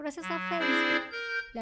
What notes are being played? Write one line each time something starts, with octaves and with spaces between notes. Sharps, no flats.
F#3
C4 D4 E4 G#4 C5 D5
A#4 G6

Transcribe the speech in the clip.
gracias a Facebook le